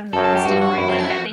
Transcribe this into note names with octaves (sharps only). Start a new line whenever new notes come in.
F#2 A4
A4
G4
G2 F#4
F#4
F#2 E4
C4
D4
E4
F#4